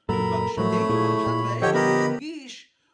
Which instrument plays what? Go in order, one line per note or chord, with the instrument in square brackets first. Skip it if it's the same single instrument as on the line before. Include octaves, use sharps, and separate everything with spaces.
[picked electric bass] F#2 A#2 F#3 [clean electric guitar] A4 A#4 [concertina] A#5 B5
[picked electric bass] A2 F3 F#3 [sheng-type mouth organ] A3 [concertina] C#5 B5
[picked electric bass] A#2 [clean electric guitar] E4 G#4
[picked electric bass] A#2
[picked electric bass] D3 F3 [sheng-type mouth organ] G4 C#5 G5 [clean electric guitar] A4 D#5 F#5
[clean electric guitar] B3 A#4 A#5 [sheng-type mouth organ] G4 D#5 [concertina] B5